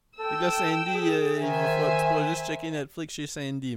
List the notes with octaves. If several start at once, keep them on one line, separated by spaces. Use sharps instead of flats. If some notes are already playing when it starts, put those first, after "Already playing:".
A4 G5 E6
G#4
D#3 C5 E5 G#5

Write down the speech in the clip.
Fait que là, Sandy, euh, il va fa- tu pourras juste checker Netflix chez Sandy,